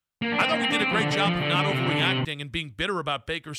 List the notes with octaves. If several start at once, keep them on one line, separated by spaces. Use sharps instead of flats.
A#3
D4
C4
A#3
C4
D4
C4
F3
D3
D3
F3
D3
D3
C3
D3
C3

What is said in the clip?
I thought we did a great job of not overreacting and being bitter about Baker's